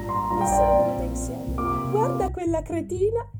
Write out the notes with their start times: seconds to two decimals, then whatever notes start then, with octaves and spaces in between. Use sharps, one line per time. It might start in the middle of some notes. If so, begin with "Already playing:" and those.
Already playing: A#2 G3 D4 F4 A#5
0.09 C6
0.30 A#2 G3 D4 F4 A#5
0.41 G5
0.52 D5
0.62 D5
0.73 A#2 F3 C4 F4
1.15 A#2 F3 C4 F4
1.58 C3 A#3 F4 D6
2.00 C3 A#3 F4